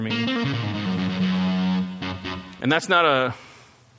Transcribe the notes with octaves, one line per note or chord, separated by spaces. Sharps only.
A#3
C4
A#3
C#3
A#2
G#2
G#2
F#2
F#2
F#2
F#2
F#2
F#2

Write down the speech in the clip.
me. And that's not a